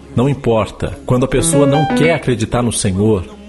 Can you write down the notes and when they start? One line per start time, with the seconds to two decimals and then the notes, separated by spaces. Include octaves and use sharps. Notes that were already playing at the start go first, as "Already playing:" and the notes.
1.39 E3
1.53 C#4
1.74 G5
1.90 B3
2.03 C#7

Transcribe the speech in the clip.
não importa. Quando a pessoa não quer acreditar no Senhor,